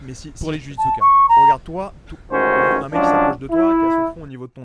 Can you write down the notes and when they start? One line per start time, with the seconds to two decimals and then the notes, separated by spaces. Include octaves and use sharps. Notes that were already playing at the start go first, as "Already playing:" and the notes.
0.77 A5
1.00 C#6
1.28 A#5
2.31 A1 G#2 D#3 C#4 F#4 C5
2.94 F3 F#3 G#3 C#4 D4
3.51 E4